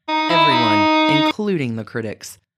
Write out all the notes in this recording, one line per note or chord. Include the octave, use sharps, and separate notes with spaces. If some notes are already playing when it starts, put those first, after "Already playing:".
D#4
E4
D#4